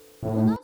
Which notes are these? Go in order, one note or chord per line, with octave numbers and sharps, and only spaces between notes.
A2